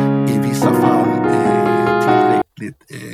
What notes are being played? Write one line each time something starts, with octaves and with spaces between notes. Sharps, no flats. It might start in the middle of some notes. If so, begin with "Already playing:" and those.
Already playing: C#3 G#3 C#4
A#2 F#3 B3 D#4
F4
D#4 F#4
D#4 F#4
F4 G#4
B2 G#3 F4 G#4
F4 G#4
F4 G#4
D#4 F#4